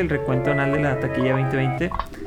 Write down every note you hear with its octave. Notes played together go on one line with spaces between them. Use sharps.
A4 C#5
F4 D5
C#4 E5
C#4
A4
E4 D#5
C#5 D#5
G#4 D#5
E4 G5
E4
F#5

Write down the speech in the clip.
el recuento anual de la taquilla 2020.